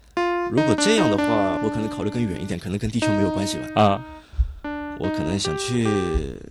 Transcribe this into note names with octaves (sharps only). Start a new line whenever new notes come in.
F4
D#4
D4
D#4
D4
D#4
D4
D#4
G4
G4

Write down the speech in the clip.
如果这样的话，我可能考虑更远一点，可能跟地球没有关系吧。啊？我可能想去